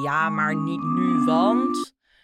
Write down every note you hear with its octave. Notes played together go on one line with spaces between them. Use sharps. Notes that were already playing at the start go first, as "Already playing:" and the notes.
Already playing: C#6
G#3
D#6
C#4
B3 D6
D4
F4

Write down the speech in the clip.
Ja, maar niet nu, want...